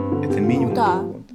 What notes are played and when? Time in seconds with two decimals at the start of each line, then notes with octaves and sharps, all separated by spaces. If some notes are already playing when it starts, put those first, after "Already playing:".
Already playing: G2 C4
0.12 D3
0.30 D3 G4
0.43 F4
0.48 G2
0.57 F4
0.67 F3 G4
0.85 F3 G4